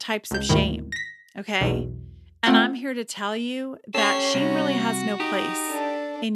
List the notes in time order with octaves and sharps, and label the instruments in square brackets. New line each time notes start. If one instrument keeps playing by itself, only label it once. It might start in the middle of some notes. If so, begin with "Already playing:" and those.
[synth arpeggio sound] C#2 G6
D2 G#2 D#3 E4
A#6 B6
B1 E2 B2
A3 C4 F4 F#5
[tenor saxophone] C#4 [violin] G4 C7 [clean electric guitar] A4 C#5
[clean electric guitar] C3 G3 [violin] F#4
[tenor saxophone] D#4 [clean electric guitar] G4
[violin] D4 A4